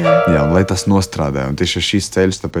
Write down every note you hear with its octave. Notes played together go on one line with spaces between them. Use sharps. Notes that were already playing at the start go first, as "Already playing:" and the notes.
A#4 C#5 D5 E5 F5